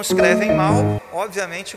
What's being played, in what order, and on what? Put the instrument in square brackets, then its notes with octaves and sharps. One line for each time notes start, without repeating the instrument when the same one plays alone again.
[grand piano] F#3
D#5
A3
D#3 D#5
G#2